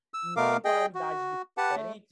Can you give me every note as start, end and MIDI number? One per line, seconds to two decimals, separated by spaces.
0.14 0.34 88
0.36 0.57 47
0.36 0.57 57
0.36 0.57 59
0.36 0.57 70
0.36 0.57 77
0.36 0.57 86
0.65 0.86 68
0.65 0.86 75
0.65 0.86 79
0.95 1.42 66
1.57 1.76 67
1.57 1.76 71
1.57 1.76 78
1.57 1.76 81
1.76 1.93 57